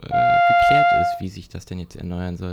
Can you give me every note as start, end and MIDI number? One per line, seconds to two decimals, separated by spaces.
0.13 1.19 77